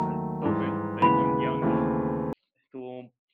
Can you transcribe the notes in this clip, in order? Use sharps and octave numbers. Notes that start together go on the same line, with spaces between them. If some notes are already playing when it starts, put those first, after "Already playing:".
Already playing: D#2 D#3 F#3 A3 A#5
G#2 E3 G3
D#2 C#3 E3 G#3 B3 B5
D#2 C#3 E3 A3 C4